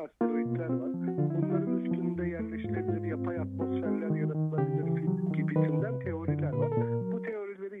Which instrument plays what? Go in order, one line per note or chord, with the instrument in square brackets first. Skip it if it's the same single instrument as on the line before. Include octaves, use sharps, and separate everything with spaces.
[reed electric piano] A#3 F4
B2
C4
F3
F#4
D3 F4
E4
F#3 D#4
F4
E4
B3
F3
E2
A3
G#2 F4
F#4
G#2 F4
C4
G2
C4 F#4
G#3
D#3
D#3
C#3 G4
E3
F#3
D#3
D#3 B4
C3
F#2
D3
A#2 B4
A#4
A4
A#2 A#4
F#3